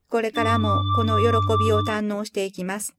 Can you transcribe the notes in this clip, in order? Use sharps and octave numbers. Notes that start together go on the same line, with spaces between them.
G2 D6